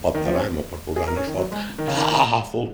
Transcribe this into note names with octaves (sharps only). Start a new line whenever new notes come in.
D#3
F3
C4
C#4
G#4
A#4
C#4
D#3
F#3
G#3
D#3
C#3
D#3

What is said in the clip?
pot de rama per posar en el forn, tàfol,